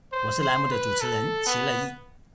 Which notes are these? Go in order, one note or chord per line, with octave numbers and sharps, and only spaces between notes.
C5
C5
B4
A4
B3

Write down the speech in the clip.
我是栏目的主持人齐乐意。